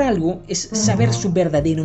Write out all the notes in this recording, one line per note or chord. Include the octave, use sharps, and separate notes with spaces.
A3
G#3
A2
F#3
A#2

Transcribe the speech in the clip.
algo es saber su verdadero